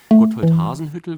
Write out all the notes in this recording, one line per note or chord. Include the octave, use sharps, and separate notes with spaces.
A3
E3